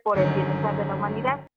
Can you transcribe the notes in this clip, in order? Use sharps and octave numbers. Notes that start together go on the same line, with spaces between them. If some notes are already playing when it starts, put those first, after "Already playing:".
G1 F#2 D3 D#3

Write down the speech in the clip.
por el bienestar de la humanidad.